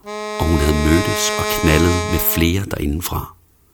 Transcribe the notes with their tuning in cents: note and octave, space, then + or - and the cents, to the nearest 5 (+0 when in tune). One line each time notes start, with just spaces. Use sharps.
G#3 +30